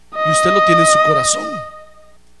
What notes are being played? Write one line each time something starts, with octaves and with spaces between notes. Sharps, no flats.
D#5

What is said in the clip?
y usted lo tiene en su corazón,